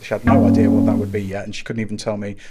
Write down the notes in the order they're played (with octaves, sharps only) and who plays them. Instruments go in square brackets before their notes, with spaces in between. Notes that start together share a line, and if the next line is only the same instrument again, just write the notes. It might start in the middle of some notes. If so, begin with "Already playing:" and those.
[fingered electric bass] G2 [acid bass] A#3 [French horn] C#4